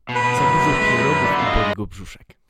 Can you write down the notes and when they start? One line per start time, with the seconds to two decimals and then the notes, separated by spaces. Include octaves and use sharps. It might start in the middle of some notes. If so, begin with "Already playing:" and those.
0.09 B2
0.15 B4
0.22 B2
0.37 F#2
0.52 F#2
0.66 D3
0.81 G#3
0.96 F#2
1.09 F#2
1.24 D3 D5
1.39 F4
1.46 D#5
1.53 G#3